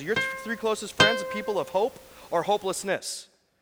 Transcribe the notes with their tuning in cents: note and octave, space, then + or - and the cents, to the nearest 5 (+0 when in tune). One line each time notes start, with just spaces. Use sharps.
C5 +25
C5 -10